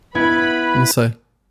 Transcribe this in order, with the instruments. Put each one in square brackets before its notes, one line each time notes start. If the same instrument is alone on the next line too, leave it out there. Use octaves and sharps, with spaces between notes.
[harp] B3 E4 G#6 [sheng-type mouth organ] B4 [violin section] B5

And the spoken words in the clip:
Não sei.